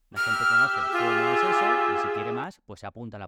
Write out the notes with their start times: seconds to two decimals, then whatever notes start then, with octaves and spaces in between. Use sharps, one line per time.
0.17 G4 E5 F6
0.92 F4 G#4